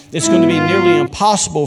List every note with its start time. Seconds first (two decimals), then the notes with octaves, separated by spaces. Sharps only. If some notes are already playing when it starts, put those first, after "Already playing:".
0.22 G#2 G#3 B3 E4
0.54 F4